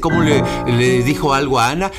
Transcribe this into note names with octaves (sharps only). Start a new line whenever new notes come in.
G2 B2 G6 B6
A#1
F#3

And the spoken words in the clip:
¿Cómo le, le dijo algo a Ana?